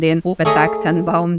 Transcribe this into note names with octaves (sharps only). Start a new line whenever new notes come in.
A3 G#4 C#5 D#5 E5 A#5